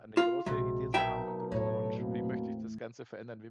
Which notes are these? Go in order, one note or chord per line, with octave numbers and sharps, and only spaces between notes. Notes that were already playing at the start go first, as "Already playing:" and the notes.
F4
A#1 C3 G#3 F#4
B1 A#4 E5 G5
E2 A2 A4 C#5
B2 A#3 C4